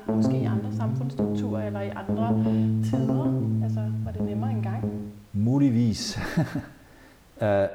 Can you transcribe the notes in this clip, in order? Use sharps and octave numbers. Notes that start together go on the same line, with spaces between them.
A2
C3
A2
G#2
A2
C3
C#3
G#2
G#2
A2
A2
A2
C3
C3
C3
A2
E2
F#2
G#2
A2
G#2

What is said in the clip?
måske i andre samfundsstrukturer eller i andre tider? Altså, var det nemmere engang? Muligvis. Øh,